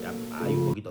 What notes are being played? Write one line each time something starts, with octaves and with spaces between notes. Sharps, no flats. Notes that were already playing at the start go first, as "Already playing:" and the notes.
Already playing: F#3 A#3 A4
C#3 F3 A3